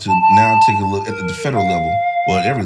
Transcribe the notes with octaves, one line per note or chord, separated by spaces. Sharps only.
A5
A5
A#4
F5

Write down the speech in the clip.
to now take a look at the federal level, well, at every